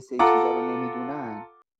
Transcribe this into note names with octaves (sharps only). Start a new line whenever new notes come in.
F4 A4 F#5 A#5 D6